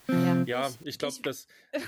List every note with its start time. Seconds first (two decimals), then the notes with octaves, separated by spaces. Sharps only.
0.09 C4
0.12 F3
0.15 C3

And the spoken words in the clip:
Ja, ja ich, ich glaube, dass.